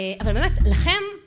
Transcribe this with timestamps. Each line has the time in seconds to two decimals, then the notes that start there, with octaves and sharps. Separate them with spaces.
0.21 D#1 D2
0.60 C2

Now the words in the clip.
אבל באמת, לכם